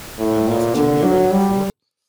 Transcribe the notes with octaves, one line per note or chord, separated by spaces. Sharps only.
A2
A#2
D3
F#3
G3